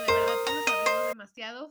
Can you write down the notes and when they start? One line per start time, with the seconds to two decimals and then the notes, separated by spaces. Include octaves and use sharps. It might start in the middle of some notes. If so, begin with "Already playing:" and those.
Already playing: D#5
0.08 A#4 C5
0.28 D#6
0.47 A#5
0.67 D#5
0.86 C5